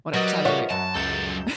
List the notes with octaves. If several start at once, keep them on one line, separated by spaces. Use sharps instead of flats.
F#3 G3 A#4 B4 D#5
F3 F#4 C#5 E5 F#5
F#2 A5
C#2 F#3 A4 G6 E7